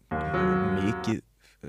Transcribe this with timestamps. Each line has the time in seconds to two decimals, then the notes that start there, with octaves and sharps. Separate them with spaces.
0.11 D#2
0.34 F#3